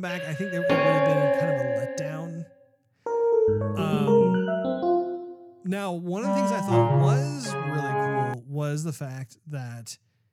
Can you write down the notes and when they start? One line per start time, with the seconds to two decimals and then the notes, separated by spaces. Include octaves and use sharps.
0.08 C#5
0.69 C4 C#4
3.06 A#4
3.32 A4
3.48 G#2
3.61 C#5
3.78 G3
3.93 G#3
4.07 A#4
4.21 F#3
4.34 F#6
4.48 E5
4.65 C4
4.82 F4
6.22 G3
6.69 A#2
6.88 C#3
7.43 C#3 G#4 G#5
7.87 G#3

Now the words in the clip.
back, I think that it would have been kind of a letdown. Um. Now, one of the things I thought was really cool was the fact that